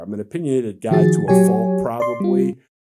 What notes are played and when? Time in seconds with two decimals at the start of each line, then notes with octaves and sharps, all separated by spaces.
0.91 D#3 F3 F#4 G#4 A6
1.28 F#3 G4 C#5 G#5
2.00 D5 C6
2.20 G3 F4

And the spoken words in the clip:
I'm an opinionated guy to a Hmm. fault, probably.